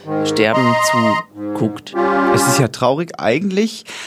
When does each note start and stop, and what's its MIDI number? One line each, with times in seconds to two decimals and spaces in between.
0.04 0.43 44
0.04 0.43 51
0.53 1.19 75
0.53 1.19 82
0.53 1.19 84
1.32 1.75 44
1.95 2.59 55
1.95 2.59 61
1.95 2.59 65
1.95 2.59 67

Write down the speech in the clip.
Sterben zuguckt. Es ist ja traurig eigentlich,